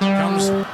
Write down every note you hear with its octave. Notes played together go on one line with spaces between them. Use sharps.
G3